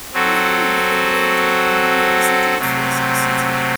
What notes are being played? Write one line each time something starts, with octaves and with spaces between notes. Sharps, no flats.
F#3 C4 F#4 A4
C3 F#3 A3 C4